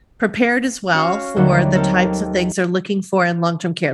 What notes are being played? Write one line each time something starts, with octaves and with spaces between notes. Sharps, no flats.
C#4 F#4 F5
D#2 D3 F#3 G3 A3
A#3 C4 A4 A#4